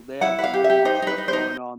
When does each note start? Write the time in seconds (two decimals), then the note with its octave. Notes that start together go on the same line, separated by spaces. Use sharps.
0.21 E4 F#5
0.39 B4
0.44 F5
0.54 G4
0.64 E5
0.70 G4
0.85 D#4 C5
1.02 D#4 B4
1.18 D#4
1.28 C5
1.33 D#4